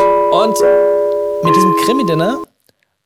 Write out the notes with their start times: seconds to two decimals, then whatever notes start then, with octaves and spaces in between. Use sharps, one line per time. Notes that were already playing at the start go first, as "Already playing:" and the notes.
Already playing: F4 G#4 D5 B5
0.60 F4 G#4 B4 D5
1.45 E4 G#4 B4 C6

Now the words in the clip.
Und mit diesem Krimi-Dinner